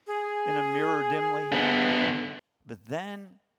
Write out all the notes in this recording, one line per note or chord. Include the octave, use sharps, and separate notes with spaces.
G#4
D3 B3